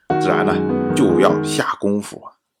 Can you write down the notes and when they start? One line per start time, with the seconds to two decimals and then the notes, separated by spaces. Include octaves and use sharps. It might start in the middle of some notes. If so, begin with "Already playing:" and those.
0.10 D#3 F#4
0.30 G#3
0.50 F#2
0.69 B3
0.90 D#3
1.09 G#3
1.29 D#3